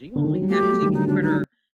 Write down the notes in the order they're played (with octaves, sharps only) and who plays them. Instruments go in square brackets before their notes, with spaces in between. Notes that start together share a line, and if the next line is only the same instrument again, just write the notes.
[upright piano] D3
D#3
F#3
G3
[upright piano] F#3 A3 [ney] G4
[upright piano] F#3 A3
F#3 A3
D#3 G3
[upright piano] D3 F#3 [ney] D#4
[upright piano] D3 F#3 [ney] D4
[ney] D#4